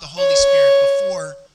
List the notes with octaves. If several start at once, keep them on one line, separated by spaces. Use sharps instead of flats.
C#5